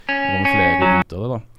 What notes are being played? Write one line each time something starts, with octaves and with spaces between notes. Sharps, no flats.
C#4
C#4
F#3